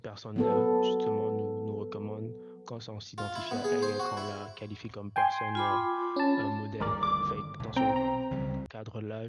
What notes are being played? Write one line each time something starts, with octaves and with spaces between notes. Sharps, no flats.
F#3 B3 A4
F4
E4
B3
G#4
C5
F#4
E4
G5 G#5 C6
F4 B5 D6
C#4 A5
G1 D#2 D3 G#3 A#4 D5
D6
B1
C4 G5 A#5
A#5
C#2 C#3 G3